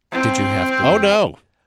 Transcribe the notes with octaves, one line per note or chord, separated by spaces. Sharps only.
C4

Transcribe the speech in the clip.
did you have to? Oh relate? no!